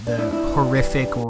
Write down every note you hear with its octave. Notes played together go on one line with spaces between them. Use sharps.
D4
D4 E4
D4 E4
B2
G3
E3 G3 G4
E2
D4